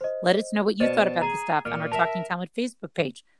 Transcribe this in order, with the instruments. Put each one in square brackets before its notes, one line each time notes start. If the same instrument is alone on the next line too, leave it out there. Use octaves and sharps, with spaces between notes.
[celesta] C5 D#5
[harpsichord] B2 A5 [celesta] C5 D5 D#5
[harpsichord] G#4 G#5 [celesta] A#5
[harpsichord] A#2 [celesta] F6
[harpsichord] A#4 E5 [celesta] A5